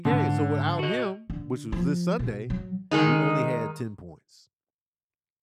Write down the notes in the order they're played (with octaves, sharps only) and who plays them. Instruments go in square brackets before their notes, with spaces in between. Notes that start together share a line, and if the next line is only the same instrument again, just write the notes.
[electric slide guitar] G#2 [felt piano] D3
[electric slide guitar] F#4 D#5
[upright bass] D3
F3
B2
F#3
[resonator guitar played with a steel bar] D#3 G#3 D#4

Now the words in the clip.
game. So without him, which was this Sunday, we only had 10 points.